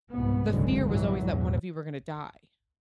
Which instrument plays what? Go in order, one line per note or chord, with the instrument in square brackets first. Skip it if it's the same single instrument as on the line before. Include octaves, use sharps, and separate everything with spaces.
[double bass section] C2 G#2 B2 B3
F#1 C2 D3 F#3 G#3
G#1 A#2 E3 F#3
E2 A#2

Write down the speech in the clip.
the fear was always that one of you were gonna die